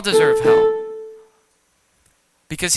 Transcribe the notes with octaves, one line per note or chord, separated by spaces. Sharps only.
A4
A4